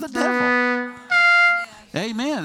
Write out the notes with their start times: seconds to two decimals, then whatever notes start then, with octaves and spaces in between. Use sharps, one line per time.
0.16 B3
1.11 F5